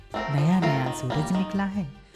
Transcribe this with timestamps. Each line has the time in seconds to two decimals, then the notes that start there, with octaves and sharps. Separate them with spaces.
0.14 A3 C4 F4 A#4
0.38 F3
0.62 A3 C4 F4 A#4
0.86 D#3
1.10 G3 A#3
1.35 D#3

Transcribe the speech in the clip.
नया नया सूरज निकला है।